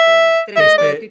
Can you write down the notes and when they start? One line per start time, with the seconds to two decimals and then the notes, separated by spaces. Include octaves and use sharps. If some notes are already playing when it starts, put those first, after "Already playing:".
Already playing: E5
0.56 E5
0.61 D#5
0.78 D5